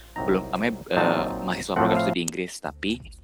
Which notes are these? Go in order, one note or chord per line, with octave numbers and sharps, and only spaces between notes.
C2 C3 F#3 C4 D#4 A#5
A#2 F#3 C4 D#4 A5
A2 F3 A3 C4 F#5
F5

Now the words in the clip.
belum namanya eh, mahasiswa program studi Inggris, tapi